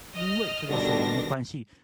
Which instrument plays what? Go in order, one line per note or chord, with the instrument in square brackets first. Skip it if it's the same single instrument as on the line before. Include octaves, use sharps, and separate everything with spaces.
[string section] D#5 F6
[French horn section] B2 D3 G3 [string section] D#3 D4 A#6